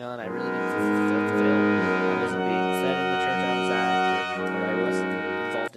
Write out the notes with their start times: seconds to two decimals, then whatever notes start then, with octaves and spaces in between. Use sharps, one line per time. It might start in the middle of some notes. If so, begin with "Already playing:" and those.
0.22 F#2 G#3 B3 D#4 A#4
0.73 G#2
1.25 G#2
1.77 F#2
2.28 F#2 F#4 A#4 D#5 F#5
3.32 F#2
4.34 F#2 G#3 D#4 F#4 A#4